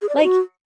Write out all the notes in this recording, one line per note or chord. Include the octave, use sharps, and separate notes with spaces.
G#4
D5
C5
F#4